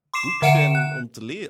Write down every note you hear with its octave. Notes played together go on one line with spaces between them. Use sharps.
C6 D6 C7 E7
D3 E5 F#5 C#7 D7 E7
F#6